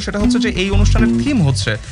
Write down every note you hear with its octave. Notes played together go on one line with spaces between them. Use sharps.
B3 C#4
F#3
F#1
A#2
G2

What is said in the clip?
সেটা হচ্ছে যে এই অনুষ্ঠানের থিম হচ্ছে